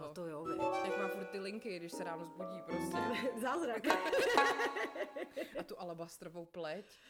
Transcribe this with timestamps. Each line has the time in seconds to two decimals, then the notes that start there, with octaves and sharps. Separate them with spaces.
0.46 E4 F#4 E6
0.59 C#5 D5 A5
0.72 G5
0.89 B4
1.92 C#4 D#4 A#4
2.39 C#5 E5 D6
2.70 E2 E3 F#3 C4 A5 C#6
2.93 G#2 A#3 C4 F4 A5
3.90 F#3
4.37 C#4